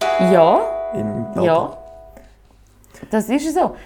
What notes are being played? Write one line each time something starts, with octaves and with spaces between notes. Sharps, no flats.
E4 F#4 G#4 B4